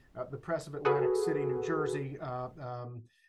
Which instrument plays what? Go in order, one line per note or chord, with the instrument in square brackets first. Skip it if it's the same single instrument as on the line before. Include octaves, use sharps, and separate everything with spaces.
[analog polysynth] F#4 G#4 A4 B4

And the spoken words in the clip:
uh, the Press of Atlantic City, New Jersey, uh, um,